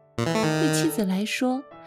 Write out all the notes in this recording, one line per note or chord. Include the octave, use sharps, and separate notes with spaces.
A#2
E3
A3
D#3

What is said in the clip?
对妻子来说，